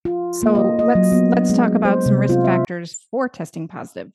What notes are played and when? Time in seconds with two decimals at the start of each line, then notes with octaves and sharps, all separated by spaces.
0.05 F4
0.43 A#3
0.55 D#5
0.79 D#5
0.95 F#3
1.12 B3
1.34 D4
1.49 G#3
1.85 C5
2.06 C3
2.29 F4
2.44 E5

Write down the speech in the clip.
So let's let's talk about some risk factors for testing positive.